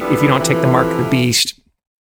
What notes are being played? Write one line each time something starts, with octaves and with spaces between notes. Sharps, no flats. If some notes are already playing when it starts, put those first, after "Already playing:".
Already playing: F2 E3 G3 B3 D4
F2 C3 E3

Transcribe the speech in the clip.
if you don't take the mark of the beast,